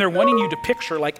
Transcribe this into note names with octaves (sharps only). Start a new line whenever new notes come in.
C#5
C#6
A#4
A#5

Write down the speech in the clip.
they're wanting you to picture like